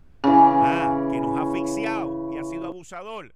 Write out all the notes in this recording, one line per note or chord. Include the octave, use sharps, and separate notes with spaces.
C#3 E3